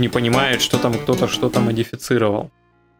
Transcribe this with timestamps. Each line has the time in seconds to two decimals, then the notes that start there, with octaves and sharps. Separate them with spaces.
0.13 D3
0.33 F#3 D4 G#4 D5
0.53 D3
0.73 F3 B3 D4
0.93 D3
1.13 F#3 B3
1.33 D#2
1.54 D#3 G#3 D#4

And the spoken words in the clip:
не понимают, что там кто-то что-то модифицировал.